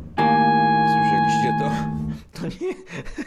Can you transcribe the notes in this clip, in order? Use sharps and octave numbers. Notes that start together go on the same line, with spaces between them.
D#2 A2 A#3 G#5